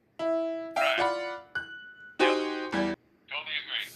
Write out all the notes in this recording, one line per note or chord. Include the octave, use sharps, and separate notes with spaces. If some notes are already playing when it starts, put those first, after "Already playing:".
E4
E5 F5 G5
F4 D5 F#5 B5
F#6
D#4 F#4 G4 C5 G#5
E2 G3 G#6